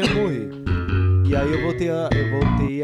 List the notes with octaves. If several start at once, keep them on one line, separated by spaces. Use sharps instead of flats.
C#3
F2
F#2
E2
B2
A2
A#1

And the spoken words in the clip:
ia morrer. E aí eu voltei a. Eu voltei